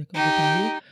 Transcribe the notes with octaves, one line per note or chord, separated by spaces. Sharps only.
D#4 G4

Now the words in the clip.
accords de Paris.